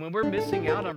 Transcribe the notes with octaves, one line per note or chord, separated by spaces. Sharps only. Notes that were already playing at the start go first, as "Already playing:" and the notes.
A2 D4
A4
A2 G4
A#4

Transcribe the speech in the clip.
when we're missing out on